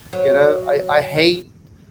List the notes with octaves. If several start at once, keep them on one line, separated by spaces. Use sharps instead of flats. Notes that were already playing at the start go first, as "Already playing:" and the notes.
F#3